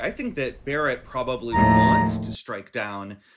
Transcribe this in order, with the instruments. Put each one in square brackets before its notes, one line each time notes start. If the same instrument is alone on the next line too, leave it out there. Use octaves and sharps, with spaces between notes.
[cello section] D#2 A2 F3 [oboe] A#5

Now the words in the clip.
I think that Barrett probably wants to strike down